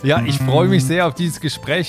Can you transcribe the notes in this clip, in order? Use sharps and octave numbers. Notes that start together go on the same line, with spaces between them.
A#2
C#3
C3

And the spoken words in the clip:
Ja, ich freue mich sehr auf dieses Gespräch.